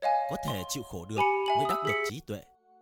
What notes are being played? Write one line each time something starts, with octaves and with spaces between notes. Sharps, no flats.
C#5 D#5 F5 G#5
C6
G4 G#5 B5 C#7
E5 G#5 F#7
D#6 E6
G#4 B6 C#7